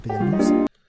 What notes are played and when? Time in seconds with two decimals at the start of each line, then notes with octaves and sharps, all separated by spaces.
0.09 G4
0.20 G3 F4
0.33 D#4
0.39 A#3 D4 G4
0.45 F4